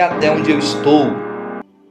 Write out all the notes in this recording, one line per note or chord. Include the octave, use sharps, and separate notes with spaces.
C2 A#2 G#3 C4 D#4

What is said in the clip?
até onde eu estou,